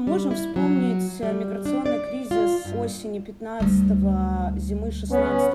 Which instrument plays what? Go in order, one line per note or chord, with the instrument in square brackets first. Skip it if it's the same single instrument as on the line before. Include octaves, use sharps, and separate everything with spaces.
[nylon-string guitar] G3
E4
F#3
G3
D4
D5
F4
G2
[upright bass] D2 G3
[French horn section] B3 C#4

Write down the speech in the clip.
можем вспомнить э, миграционный кризис осени 15-го, зимы 16